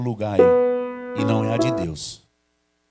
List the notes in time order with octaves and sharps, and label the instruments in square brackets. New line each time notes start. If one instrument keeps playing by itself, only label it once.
[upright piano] B3
C#4
E4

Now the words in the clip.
lugar aí. E não é a de Deus.